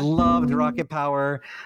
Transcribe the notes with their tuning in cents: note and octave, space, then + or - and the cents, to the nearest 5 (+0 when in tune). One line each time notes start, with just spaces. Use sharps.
B3 -20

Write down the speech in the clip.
loved Rocket Power.